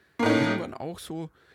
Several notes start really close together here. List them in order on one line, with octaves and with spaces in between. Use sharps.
A#3 A2 D#4 C#4